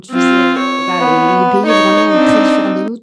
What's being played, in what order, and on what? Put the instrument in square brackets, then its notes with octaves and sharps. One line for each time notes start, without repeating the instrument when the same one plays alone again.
[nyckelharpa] C4 F4
C#5
[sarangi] B3
[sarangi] D#4 [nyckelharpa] C#5
[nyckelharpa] C4 D4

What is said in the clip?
tu disais, bah, les pays vraiment très différents des nôtres,